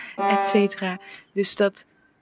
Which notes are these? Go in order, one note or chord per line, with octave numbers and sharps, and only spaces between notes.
G3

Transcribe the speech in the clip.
et. Dus dat